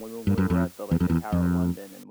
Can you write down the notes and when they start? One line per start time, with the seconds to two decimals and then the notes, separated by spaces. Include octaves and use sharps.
0.27 G2
0.38 F#2
0.50 F2
0.91 E2
1.00 F2
1.10 E2
1.32 F2